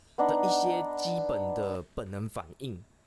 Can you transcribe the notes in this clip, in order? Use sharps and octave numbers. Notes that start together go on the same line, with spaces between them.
B3 D4 D#4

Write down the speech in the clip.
的一些基本的本能反应，